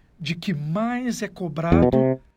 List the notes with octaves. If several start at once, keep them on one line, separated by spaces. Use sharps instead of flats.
E2
B2
C3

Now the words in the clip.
de que mais é cobrado